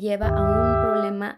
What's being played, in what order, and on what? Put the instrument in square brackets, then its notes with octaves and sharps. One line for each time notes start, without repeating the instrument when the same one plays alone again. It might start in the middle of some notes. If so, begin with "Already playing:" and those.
[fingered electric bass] D2 G2 D#3 [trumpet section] G4 E5